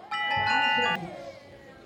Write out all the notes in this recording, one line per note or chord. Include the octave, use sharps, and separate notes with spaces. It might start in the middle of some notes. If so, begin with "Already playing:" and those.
G#5 E6 A6 B6 F#7
G#5 A5 A6 B6
A5 F#6 A6 B6 D#7 F7
B6 D#7 F7
D6 G#6 D#7